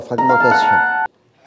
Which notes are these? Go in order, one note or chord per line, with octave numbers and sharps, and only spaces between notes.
A#5
F5
A5
F#5
A5